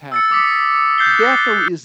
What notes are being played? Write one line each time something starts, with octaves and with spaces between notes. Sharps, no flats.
E6 A6 C#7
D6 D#6 B6
D#6 F#6 G6 A6 C7 G7